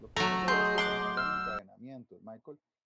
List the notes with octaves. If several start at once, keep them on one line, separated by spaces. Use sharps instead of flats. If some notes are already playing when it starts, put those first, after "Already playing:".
F#3 A3 A#5
G#4 D#5 C6 G6
C6 D6 F#6
E6 F6